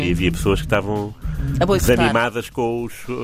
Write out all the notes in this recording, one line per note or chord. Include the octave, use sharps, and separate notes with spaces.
E3
E3
D#3
D#3
B2
D#3
C#3
B2
D#3
F#3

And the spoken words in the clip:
E havia pessoas que estavam desanimadas com os,